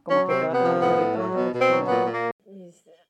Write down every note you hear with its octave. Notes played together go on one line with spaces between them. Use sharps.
F#3 C#4
C3 C4
C3
B3
F3
A2 B3
A2
F#3
B2
B2
C4
F#3
A#2 B3
A#2
A#3